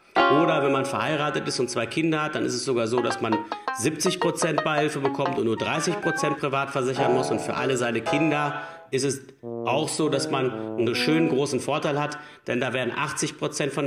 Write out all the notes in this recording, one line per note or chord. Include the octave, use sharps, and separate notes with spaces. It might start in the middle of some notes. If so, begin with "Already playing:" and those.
C#4 F4 G4
C#4
G4
A#4
G#4
C4
D#5
A#4
D#5
D#5
F5
C#4
F3
A#5
D5
G#3
G5
C#4
C#2 D3 E3 A#5
D4 A4
G#4 B4 C5 D#5 E5 A5
A#2
D#3
A2
B3